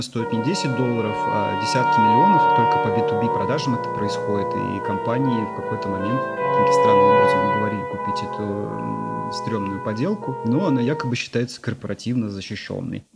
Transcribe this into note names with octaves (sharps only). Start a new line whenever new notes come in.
D3 F#3 A#4
D3 F#3
A#2 F3 G#3 B4
A2 E3 G3 A#4
B4
B4
C5
C#3 F#3 B4
B2 G#3 B4
C5
B4
B2 G#3
A#4